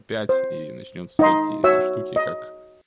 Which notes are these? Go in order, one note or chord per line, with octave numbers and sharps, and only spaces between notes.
C5
D#4 D#5 C6
F#4 C#5 E5 E6
D#5